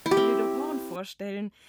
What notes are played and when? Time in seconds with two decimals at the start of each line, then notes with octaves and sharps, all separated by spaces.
0.06 E4
0.11 G4
0.17 C4